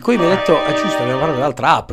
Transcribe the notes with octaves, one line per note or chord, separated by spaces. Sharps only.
D#4 G4 D5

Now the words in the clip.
Qui mi hai Eh. detto. È giusto, abbiamo parlato dell'altra app.